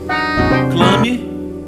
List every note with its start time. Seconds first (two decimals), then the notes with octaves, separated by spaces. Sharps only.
0.09 D#4 F#5 A#5
0.37 A1 E2 C#4 F#4 D#5
0.51 C3 D4 C5 G5
0.80 E1 C#4